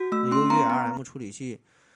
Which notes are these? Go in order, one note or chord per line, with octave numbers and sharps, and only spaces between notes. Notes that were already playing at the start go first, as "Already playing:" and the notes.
Already playing: F#4
A3 E6
C#4 C6
B3 A#5
B3